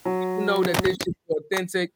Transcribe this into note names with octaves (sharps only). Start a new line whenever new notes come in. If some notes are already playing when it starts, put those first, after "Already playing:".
F#3